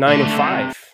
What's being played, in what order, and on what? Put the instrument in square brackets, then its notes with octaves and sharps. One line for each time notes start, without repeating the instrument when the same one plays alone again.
[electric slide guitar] D3 [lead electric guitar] A3
[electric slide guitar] D3
C3